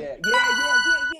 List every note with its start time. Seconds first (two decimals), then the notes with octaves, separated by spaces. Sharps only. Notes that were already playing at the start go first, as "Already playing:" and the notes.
0.24 F#6
0.34 B5
0.44 F#6